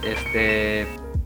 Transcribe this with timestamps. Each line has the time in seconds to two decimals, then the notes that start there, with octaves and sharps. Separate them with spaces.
0.03 G7
0.14 D7
0.26 C#7
0.37 C#7
0.49 E7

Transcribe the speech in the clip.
Este,